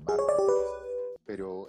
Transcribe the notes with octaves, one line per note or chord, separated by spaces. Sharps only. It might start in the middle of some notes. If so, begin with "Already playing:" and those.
G#4
C#5
D5
G4
B4